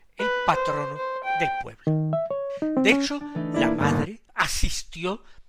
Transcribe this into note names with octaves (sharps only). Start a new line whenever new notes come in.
B4
C5
C5
G5
D#3
E5
C#5
D#4
C4
C#4
D4
E3 A3 D#4
A#3 E4 D5
G1 A#3 D5 D#6 A6
G#2 D3